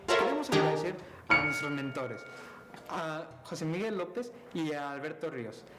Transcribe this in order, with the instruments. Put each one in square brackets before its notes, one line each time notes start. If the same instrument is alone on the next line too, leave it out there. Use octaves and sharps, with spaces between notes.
[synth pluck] F4 F#4 A4 A#4 C#5 E5
D#3 D4 D#4 G4 G#4 A#5
[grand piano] F6 C#7